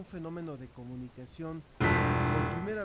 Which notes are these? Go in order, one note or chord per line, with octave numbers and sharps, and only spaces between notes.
E1 G2 F3 B6